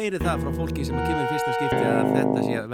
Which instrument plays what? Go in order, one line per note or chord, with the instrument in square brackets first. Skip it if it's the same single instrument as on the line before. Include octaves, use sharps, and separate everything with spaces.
[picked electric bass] D#2 E3
[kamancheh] A#4 F#5
[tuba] G#1 [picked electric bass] C3